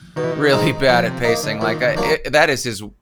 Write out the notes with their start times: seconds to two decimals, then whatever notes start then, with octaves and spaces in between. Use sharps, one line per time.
0.16 B2 D#3
0.24 E3
0.32 D#3
0.53 G#3 C4 D#4
0.89 F3
1.06 C3
1.25 A#3 D#4
1.43 D3
1.61 A#2 E3
1.73 D#3
1.82 D3
1.95 D#3 F#3 A#3 D4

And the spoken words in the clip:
Really bad at pacing. Like I, it, that is his